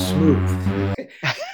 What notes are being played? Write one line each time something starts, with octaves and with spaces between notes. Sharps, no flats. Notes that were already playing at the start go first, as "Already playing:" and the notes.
Already playing: F#2
G2